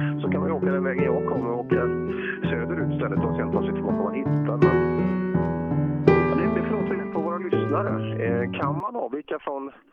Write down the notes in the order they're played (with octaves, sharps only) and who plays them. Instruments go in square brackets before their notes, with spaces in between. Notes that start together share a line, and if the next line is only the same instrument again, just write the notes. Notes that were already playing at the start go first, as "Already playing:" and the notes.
Already playing: [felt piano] D3
F#2
F#3
E2 A4
C3
E2 F#4
G3
E2
D3
E2
G3
A3
D3
E2 F#4
F#3
E2
D3
E2 G4
A3
G3
G3
A2 G4
A2
F#2
D3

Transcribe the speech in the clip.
Så kan man ju åka den vägen jag kommer och åka söderut istället och sen ta sig tillbaka om man hittar. Men det, det får nog på våra lyssnare. Eh, kan man avvika från